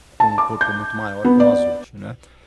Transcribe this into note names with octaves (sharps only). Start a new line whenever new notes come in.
A5
D6
G6
B3
D5